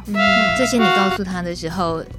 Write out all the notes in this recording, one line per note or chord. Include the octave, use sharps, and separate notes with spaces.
E5 F5
F#4 F5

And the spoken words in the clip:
嗯嗯，这些你告诉他的时候，